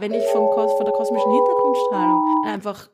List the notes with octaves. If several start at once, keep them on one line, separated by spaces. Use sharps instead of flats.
G#4 A#4 C#5 D5 E5
G#4 C#5 D5 G5 A5
G#4 B4 G5 B5
D#4 G5 A#5 B5